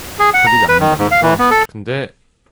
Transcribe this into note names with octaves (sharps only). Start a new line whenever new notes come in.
G#4
F#5
A#5
B4
D#3
G#2
F5
E3
B3
A4